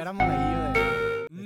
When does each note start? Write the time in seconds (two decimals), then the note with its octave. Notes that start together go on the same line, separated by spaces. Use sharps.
0.20 G#1 F3 C4 F#5
0.75 A#4 C#7